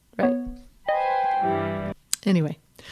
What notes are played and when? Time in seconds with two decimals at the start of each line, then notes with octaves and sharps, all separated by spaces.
0.23 B3 C#5
0.88 B4 C5 D#5 G5 G#5
1.39 G2 E3 G3